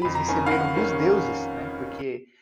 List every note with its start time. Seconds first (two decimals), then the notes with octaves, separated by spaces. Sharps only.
0.02 F2 B5
0.15 A#5
0.28 D#3 A#3 C#4 G#5
0.46 F5
0.51 F2 F#5
0.76 D#3 A#3 C#4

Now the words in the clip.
eles receberam dos deuses, né? Porque